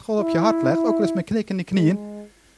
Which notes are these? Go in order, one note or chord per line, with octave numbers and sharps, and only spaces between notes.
E4
G#3